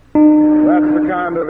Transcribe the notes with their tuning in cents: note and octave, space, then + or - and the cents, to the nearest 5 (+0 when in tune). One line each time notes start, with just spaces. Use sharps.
D#4 -40